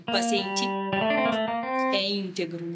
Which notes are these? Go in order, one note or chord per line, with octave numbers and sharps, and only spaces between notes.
A#3
G3
G3
A3
D4
C4
A#3
A3
A#3
C4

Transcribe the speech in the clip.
O paciente é íntegro.